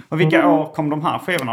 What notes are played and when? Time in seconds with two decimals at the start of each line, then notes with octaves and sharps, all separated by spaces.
0.21 D#3
0.31 E4
0.42 D4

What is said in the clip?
Och vilka år kom de här skivorna?